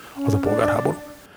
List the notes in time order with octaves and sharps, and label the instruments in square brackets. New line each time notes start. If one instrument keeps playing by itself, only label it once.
[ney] C#4
D4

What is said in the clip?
az a polgárháború.